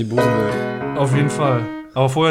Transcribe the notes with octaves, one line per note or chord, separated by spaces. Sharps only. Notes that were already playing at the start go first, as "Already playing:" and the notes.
C#2 B4 D#5
B2 G#3
C#2
B2 G#3
D#4